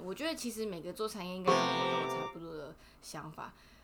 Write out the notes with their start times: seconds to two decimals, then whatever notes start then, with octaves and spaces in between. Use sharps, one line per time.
1.47 C3 F3 A3 B3 G4 A#5 D6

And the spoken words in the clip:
我觉得其实每个做产业应该跟我都有差不多的想法。